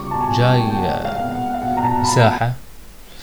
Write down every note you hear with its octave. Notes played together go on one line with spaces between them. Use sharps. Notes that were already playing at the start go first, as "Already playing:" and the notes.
Already playing: C#2 B2 G3 C#6 D6
B2 A5
G#5
G3
G5
A#3
G5
G#3 F#5
G#3
F5
B3
F#5
G#3
F5
B2 F#5
A#5
B2 A5
B3 B5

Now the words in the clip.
جاي مساحة